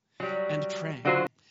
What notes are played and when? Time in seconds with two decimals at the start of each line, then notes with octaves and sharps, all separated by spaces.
0.20 F#3 G3
1.05 D3 F#3 F4 F#4 C5